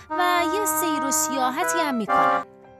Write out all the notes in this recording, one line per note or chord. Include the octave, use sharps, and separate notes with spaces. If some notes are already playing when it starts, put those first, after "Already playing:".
D#4
E4 B4
E5
C4 C#4 G4 C5 D5 F5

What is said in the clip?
و یه سیر و سیاحتی هم می‌کنن.